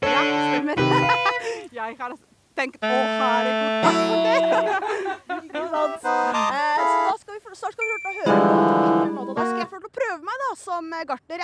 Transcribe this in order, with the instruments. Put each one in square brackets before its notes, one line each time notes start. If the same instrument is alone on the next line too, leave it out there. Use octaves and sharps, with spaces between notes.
[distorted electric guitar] D4 A4 [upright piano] C#5
[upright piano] C3 D#3 [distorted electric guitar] B4
[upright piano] F5
[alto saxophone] A3
[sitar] F#3 E4
[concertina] G4 E5
B3 D#4 B4 C5
D#5 A5 A#5 C6 D6 D#6
C#5
E4 G#4 A4 F5 B5
[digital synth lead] D7
[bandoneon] D3 E3 F3 [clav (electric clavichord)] G3 G#3 [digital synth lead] E4
[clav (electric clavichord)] A#3 [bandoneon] F#4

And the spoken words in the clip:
Ja, stemmer. jeg har tenkt å herregud, takk for det! Ikke sant? Eh, så da skal vi, snart skal vi få høre en låt, og etter den låta der skal jeg få prøve meg da, som eh, gartner.